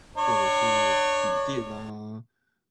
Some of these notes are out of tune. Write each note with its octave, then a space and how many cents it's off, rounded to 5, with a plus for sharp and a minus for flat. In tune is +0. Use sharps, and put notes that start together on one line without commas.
D4 +35 C#5 +0